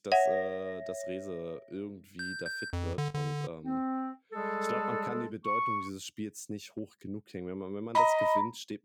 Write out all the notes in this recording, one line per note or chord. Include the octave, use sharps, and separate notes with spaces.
C#5 E5 F#5 A#6
G6
G6
F2
D3
D3
C4
G3 G#3 G#4 A4
C#6
D#5 A#5 B5